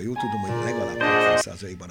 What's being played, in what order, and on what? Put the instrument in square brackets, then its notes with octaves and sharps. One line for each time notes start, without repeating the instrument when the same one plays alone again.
[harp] G#5 A#5
[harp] A#2 [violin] G#4 D5
[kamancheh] D4 D#5 [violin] G#4 F#5 [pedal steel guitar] C5